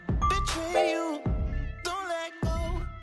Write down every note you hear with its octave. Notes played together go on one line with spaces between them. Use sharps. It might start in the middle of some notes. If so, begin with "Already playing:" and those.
D6
A4 C5 D#5 F5 G5